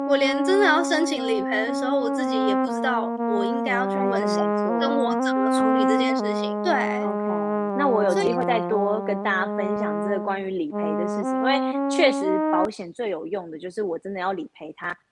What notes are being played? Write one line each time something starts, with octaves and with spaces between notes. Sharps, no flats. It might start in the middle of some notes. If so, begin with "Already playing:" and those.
Already playing: C#4
C4
C#4
C4
A#3
A#3
G3
G#3
A#3
C4
G#3
G3
F3
G3
G#3
G#3
C4
C#4
D#4